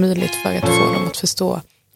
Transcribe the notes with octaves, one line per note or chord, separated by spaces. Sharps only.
F4 G#5
A#2 F3 C#4 A4 C5 C#6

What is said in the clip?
möjligt för att få dem att förstå